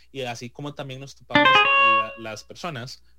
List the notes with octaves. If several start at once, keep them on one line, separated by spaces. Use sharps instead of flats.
D4
C5
G#4
C#5